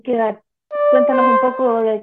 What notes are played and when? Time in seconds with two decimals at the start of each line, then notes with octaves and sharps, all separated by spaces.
0.72 D5
1.12 C5